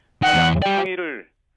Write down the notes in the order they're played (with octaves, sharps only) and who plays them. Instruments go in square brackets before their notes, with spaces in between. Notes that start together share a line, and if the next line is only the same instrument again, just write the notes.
[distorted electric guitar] D#4 G5 [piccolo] F#5
[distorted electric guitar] E2
[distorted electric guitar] G4 D5 [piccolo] G5